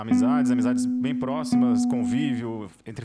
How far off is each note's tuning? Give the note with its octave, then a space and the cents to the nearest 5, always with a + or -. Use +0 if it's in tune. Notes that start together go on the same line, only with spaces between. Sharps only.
B3 +25
B3 -15